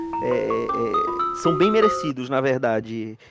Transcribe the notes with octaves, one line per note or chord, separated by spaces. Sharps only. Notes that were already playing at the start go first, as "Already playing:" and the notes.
Already playing: E4
A#5
C5 C6
C#6
C#4 D6
D#6
F4
E6
F#4 D#6
E6
C5 D#6